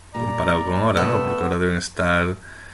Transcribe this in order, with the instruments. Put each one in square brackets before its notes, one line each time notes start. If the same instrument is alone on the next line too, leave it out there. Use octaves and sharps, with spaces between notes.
[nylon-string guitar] A#2 G3 [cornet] D5 [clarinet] A#5
[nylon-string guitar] G2 C3 [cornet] A3 [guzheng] B3 [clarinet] E6